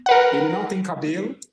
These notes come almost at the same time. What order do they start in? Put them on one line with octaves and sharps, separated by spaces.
F#5 B4 A#4